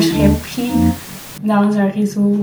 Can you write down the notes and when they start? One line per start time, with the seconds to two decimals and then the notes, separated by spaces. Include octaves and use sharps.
0.13 D#2 D3 G#3 D4
0.69 F2 F3 A#3 D#4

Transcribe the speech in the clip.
je serais pris dans un réseau.